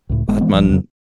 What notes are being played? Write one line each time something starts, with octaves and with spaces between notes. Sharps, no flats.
C#2 A2
G#1 G#3 B3
E3 G#3 B3 C4
A#1 F3
F2 C#3 E3 F#3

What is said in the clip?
hat man